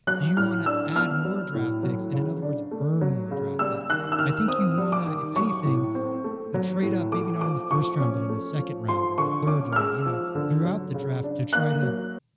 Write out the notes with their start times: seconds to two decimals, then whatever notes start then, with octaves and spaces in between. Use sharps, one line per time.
0.07 F#3 F#6
0.37 A2 F6
0.66 D4 E6
0.95 B3 F6
1.25 F#3
1.54 A2
1.83 F#3
2.14 C#3
2.42 D4
2.71 A3
3.01 F#3
3.31 C#3
3.59 G3 E6
3.90 D#3 F#6
4.12 E6
4.19 D#3 F6
4.48 C4 D#6
4.78 G3
4.92 D6
5.06 D#3
5.36 F#3 C#6
5.65 A2
5.95 C4
6.24 A3
6.54 F#3
6.82 A2
7.12 A3 D6
7.41 F3 D6
7.71 F3 C#6
8.00 C#4
8.29 A3
8.59 F3
8.88 F3 C6
9.18 D3 C#6
9.47 C#4 D6
9.73 F6
9.76 G#3 E6
10.06 F3
10.35 D3
10.65 F#3
10.94 C#3
11.24 D4
11.53 A#3 F#6
11.82 F#3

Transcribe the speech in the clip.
Do you want to add more draft picks? And in other words, burn more draft picks? I think you want to, if anything, trade up, maybe not in the first round, but in the second round or the third round, you know, throughout the draft to try to